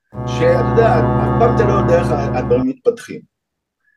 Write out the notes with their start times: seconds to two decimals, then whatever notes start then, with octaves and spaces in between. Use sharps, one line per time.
0.16 C#2 B2